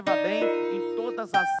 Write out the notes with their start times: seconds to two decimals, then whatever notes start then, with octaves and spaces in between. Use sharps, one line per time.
0.07 D#4 D5 D#5
0.41 F4 A#4
1.34 G5